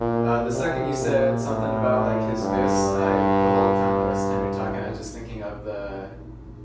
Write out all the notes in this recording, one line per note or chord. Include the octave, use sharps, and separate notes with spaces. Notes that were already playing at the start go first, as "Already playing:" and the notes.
Already playing: A#2
C3
A#2
A2
G2
G2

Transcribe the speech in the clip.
uh, the second you said something about like his fists, I the whole time, the rest of the time you're talking, I was just thinking of the